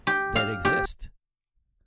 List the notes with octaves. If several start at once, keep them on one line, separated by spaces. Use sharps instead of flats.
G4
F5
G4